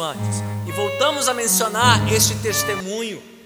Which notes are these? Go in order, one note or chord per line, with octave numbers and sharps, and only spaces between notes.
G#2 G3
C#5
F#3
D2 G#2
C#3 D5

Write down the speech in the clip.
antes e voltamos a mencionar este testemunho